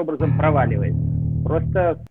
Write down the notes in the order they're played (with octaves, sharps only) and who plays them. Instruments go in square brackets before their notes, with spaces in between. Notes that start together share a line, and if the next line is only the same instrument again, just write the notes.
[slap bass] D#1 F2